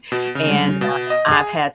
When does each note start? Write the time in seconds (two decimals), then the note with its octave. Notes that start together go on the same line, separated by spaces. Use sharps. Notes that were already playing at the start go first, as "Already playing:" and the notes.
0.12 B2
0.35 C#3
0.81 B2
1.10 D#5
1.31 G#4